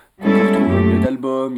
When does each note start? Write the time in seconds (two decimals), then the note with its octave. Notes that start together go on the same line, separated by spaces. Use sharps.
0.21 G3 G#3 B3 C#4 E4 A4
0.68 F#2 A3 G4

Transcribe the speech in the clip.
qu'on peut retrouver au milieu d'album.